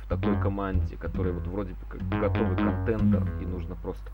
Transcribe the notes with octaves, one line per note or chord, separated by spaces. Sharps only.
F#2
G#2
F#2
E2
E2
F#2
E2
F#2
G#2
F#2
G#2
F#2
G#2
F#2
G#2
F#2
E2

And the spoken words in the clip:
в такой команде, который вот вроде бы как готовый контендер и нужно просто